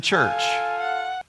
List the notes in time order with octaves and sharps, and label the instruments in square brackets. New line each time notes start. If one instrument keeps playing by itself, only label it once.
[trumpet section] F4 A4 F5 [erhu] G#5
[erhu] F#5